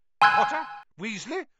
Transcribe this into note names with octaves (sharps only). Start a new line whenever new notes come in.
G#5 C6 E6 F#6 G#6